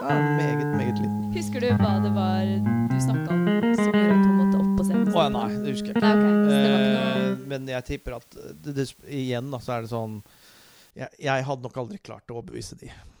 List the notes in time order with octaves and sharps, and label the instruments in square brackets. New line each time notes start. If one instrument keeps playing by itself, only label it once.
[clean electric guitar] D3
G#2
G#2
G2
G#2
A#2
C3
D#3
F3
G#3
A#3
G#3
G#3
G3
A#3
G#3
A#3
G#3
G3
G3